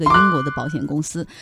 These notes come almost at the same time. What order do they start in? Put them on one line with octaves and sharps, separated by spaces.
C6 D6 F#6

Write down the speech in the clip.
个英国的保险公司。